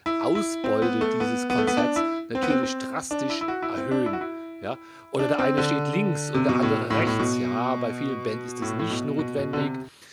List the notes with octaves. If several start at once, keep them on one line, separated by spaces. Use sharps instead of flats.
E4
E4
C4
B3
A3
B3
B3
A3
B3
D4
E4
C4
B3
C4
C4
D4
E4
E4
F#4
E4
C4
D4
E4
F#4
E4
D4
C4
D3
C3
B2
A2
A2
B2
A2
B2
A2
A2
B2
B2
B2
D3
C3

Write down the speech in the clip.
Ausbeute dieses Konzerts natürlich drastisch erhöhen. Ja, oder der eine steht links und der andere rechts. Ja, bei vielen Bands ist das nicht notwendig.